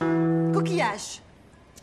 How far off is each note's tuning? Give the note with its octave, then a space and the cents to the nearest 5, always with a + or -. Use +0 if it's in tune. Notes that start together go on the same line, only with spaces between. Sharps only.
E3 +0 F#4 +5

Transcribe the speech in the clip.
coquillages.